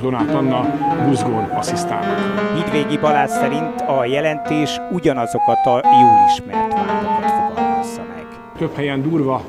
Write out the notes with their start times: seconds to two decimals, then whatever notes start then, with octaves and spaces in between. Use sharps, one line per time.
0.19 D3
0.28 D#3 D#5
0.46 E5
0.57 C#3
0.63 D3 F5
0.80 G#5
0.90 E3
0.98 D#3 F#5
1.15 F#5
1.32 G5
1.50 F#5
1.67 F3 F5
2.02 G3
2.09 G#3
2.18 G3
2.37 G#3
2.60 G#3
2.71 A3
3.06 A3 F#5
3.29 F5
3.35 B3
3.40 A#3
3.52 F5
3.75 F#5
3.93 F5
4.11 E5
4.28 F5
4.45 B3
5.14 F5
5.37 G#5
5.49 G5
5.84 B3 G#5
6.53 A3 A5
6.70 G#5
6.76 G3
6.87 G#3 A5
7.06 A5
7.22 A3 G#5
7.57 A#3 G5